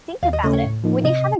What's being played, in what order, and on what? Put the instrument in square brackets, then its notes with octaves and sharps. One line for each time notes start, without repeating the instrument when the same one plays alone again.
[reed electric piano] D#2 [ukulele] F5
[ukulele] D#5
[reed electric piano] C#3 A3 C#4 [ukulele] D#5
[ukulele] C#5
[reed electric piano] A2
F3 A#3 D#4
[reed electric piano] C3 [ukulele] D#5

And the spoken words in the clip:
think about it, when you have